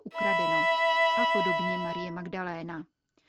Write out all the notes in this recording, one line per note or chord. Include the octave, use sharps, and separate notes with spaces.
E5 B5